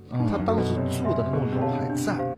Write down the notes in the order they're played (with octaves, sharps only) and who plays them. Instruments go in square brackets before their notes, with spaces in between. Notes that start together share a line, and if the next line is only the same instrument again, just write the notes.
[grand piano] G2 [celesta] D#4
[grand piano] F#2
[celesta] F#4 A4
[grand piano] B2
[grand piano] C3 [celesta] C#5
[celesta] E5 G#5 C6
[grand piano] B2 [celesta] G#4
[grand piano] C3
[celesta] C#5 F5 A5
[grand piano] D3
[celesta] D4
G4 C5 F5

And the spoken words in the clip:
嗯，他当时住的那栋楼还在。